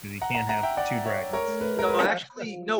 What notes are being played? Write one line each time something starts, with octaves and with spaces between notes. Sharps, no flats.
F#5 A#5
F#5 A#5
F#5 A#5
E5 G5
D5 F#5
C#5 E5
A#4 C#5
B4
A#4
B4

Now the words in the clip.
because you can't have two dragons. No, actually, no.